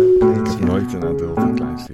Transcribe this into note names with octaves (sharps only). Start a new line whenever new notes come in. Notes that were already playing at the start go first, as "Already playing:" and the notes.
Already playing: F#4
A2
B2
C#3
A2
B2